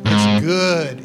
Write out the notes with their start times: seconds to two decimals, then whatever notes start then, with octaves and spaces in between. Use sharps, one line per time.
0.05 A2
0.10 G#2